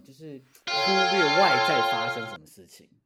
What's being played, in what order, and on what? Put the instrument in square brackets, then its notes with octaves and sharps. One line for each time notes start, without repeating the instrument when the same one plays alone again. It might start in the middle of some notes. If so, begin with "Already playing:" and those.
[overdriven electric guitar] F4 [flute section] A4 C#5 G5